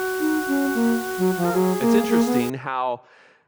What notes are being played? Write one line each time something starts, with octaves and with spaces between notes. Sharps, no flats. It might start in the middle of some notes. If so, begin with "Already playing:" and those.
Already playing: F#4
D#4
C#4
A#3
F#3
F3
A#4
F#3 G#4
A#3
A#3
B3